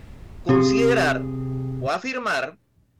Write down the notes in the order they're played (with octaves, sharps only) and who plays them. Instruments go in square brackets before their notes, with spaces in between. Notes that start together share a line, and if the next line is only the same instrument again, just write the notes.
[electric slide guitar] C3 G#4 [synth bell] C4 G4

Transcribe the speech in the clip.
considerar o afirmar